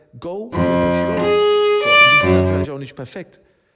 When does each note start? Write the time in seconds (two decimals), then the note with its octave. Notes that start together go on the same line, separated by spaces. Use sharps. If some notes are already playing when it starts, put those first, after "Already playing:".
0.53 F2
1.21 G#4
1.84 D5
2.26 F#2